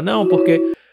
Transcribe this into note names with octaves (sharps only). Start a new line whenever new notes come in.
E4
F#4
C#5
E4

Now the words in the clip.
Não, porque